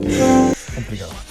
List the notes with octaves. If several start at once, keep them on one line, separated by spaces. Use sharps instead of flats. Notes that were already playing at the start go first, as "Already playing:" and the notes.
Already playing: G2 D3 F3
C4